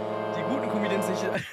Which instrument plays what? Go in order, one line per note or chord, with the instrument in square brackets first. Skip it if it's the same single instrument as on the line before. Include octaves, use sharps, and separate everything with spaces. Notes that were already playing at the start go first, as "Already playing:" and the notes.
Already playing: [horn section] A2 F3 G#3
C5
C5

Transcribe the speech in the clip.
die guten Comedians nicht,